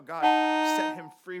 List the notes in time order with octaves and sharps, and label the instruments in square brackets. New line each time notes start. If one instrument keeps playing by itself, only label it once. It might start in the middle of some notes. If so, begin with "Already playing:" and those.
[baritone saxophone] D#4 [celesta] F#5 A5 A#5